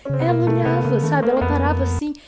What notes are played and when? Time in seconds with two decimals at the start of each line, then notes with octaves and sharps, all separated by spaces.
0.05 C#4
0.09 C#3 C4
0.20 C3 B3
0.28 B2 A#3
0.43 A#2
0.47 B2 A3
0.65 C3 B3
0.85 C#3 A#3
1.03 D#3 A3
1.23 A#3
1.37 A#3
1.41 F2 B3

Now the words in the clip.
Ela olhava, sabe? Ela parava assim.